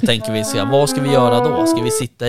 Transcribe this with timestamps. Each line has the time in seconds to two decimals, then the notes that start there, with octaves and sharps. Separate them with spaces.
0.20 A3
0.46 C#4
0.69 G#4
0.86 C4
1.07 B3
1.57 E4
1.79 A4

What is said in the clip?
så tänker vi, så här, vad ska vi göra då? Ska vi sitta